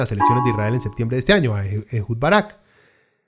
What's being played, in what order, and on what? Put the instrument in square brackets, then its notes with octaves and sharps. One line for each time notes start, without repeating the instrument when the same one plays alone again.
[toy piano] D4 F4 B5 C#6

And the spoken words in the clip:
las elecciones de Israel en septiembre de este año, a Ehud Barak.